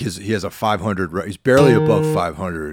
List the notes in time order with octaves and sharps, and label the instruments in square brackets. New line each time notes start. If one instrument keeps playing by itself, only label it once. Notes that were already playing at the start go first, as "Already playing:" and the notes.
[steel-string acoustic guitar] D#3